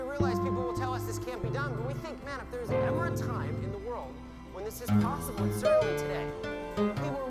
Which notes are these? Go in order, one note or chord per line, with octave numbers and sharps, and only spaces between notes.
G2 F#3 F4
G#2
B2 D3
D2 G#2 B2 A4 C5
G#2
E2
G#2
D#5
D3
D4
G#3
C#3